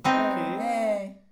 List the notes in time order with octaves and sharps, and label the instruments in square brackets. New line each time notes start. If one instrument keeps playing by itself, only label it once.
[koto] B3 C4 D#4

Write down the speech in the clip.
Porque É.